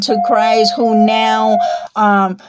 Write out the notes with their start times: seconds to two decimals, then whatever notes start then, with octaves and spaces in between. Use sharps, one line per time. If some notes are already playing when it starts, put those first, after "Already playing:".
0.08 F#5
0.14 F5
1.05 F#5
1.50 F5
1.66 D#5